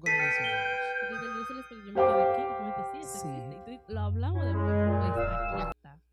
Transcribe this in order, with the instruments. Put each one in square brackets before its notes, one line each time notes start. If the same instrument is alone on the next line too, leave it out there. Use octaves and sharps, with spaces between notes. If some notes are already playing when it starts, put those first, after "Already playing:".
[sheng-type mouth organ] A4 [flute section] B4 G6 [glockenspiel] A6 C7 D#7 [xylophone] B6
[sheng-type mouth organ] G5 [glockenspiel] F6 C#7
[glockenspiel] G7
[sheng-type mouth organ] D#6
[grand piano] G4 C5 F5 G5 D6
[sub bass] F#2
[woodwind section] C#4 E4
G#3
A#2
[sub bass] D1 [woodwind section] F5 E6
[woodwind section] G2 B2 E3